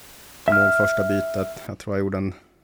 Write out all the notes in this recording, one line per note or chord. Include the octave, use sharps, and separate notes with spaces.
E5 F6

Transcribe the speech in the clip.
Kommer ihåg första bytet, jag tror jag gjorde en